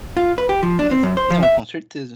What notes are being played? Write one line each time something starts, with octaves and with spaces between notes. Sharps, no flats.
F4
B4
G4
F3
D4
C4
F#2
C5
F3
E5